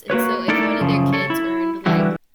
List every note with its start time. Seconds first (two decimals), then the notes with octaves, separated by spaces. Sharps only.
0.10 A#3 F#4 B4 C#5
0.48 A3 D#4 E4 A4 A#4 D5
0.81 F#2 C#3 F3
1.13 A4 C#5
1.30 E4
1.86 D3 E3 G3 E4 F#4